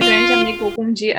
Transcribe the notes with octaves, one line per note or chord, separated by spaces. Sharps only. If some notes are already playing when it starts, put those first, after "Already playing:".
F4